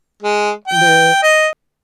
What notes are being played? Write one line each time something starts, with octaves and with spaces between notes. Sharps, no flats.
G#3
G5
D#5